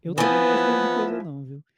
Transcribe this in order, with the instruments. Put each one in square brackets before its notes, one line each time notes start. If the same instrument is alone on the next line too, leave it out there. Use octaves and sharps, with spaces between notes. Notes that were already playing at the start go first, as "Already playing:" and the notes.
[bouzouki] E3 F3 [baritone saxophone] B3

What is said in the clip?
Eu Muito. também não acho grande coisa, não, viu?